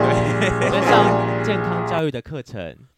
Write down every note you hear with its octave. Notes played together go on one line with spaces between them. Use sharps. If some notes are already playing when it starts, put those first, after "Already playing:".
Already playing: A#1 A#2 G3 G#4
A#1 A#2 G3 G#4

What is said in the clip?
对，我在上健康教育的课程。